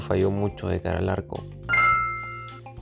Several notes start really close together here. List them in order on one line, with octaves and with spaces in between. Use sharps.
F6 C7 E6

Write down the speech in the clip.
falló mucho de cara al arco.